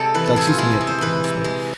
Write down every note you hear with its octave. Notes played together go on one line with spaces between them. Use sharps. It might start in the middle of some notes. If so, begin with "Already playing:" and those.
Already playing: C3 G#3 A4 D5
E3 B4
A4
C3 G#4
F4
G#3 E4
C3
C5
E3 B4
C3
G#3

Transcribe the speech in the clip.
Таксист нет необходимости смотреть.